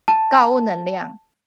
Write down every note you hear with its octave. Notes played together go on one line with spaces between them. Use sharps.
A5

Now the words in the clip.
高能量、